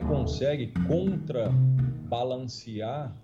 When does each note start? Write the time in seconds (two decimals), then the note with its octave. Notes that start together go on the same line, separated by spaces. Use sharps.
0.01 D#1 D3
0.33 F2
0.76 F2
1.07 D#3 E3
1.45 C3
1.78 A#1 D#3